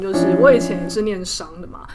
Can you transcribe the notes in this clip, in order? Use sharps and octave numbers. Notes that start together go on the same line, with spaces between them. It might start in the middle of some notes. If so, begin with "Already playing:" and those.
E3 F3 C#4 D4